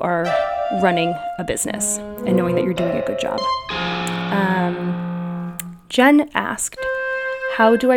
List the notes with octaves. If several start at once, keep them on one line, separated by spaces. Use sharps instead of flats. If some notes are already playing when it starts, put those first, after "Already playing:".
D5 E5 F5 G5
G#3
F3 B3
C5 C#5 E5
C6
F3 G#4
C5